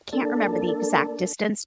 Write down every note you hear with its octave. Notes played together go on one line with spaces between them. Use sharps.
A#3 D4 A4